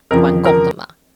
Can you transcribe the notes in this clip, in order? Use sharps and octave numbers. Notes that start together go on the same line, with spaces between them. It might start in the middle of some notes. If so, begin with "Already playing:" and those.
F2 C#3 F3 A#4
A#4